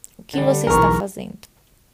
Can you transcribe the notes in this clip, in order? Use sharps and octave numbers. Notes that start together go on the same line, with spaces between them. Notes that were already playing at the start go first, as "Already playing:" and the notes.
D3 G3
B1 E2 A#4 C#6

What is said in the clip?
o que você está fazendo.